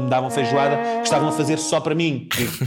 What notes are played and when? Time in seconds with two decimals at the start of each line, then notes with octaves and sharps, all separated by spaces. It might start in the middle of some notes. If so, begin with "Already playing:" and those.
Already playing: C#4
0.29 A#3
1.10 D#4